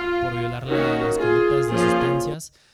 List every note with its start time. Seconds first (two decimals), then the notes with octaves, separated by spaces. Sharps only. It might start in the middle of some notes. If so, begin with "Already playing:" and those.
Already playing: F4
0.67 D#3 A#3 C#4 D#4 F#4
1.18 F4 G#4
1.68 F3 A#3 C#4 F4 G#4